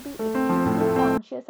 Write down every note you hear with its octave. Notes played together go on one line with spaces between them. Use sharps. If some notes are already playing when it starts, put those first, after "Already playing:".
A3
C4
F3
A2
A3
C4 G5